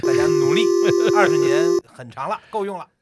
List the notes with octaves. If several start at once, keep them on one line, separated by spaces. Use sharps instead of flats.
F4 G4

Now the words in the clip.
大家努力，二十年很长了，够用了。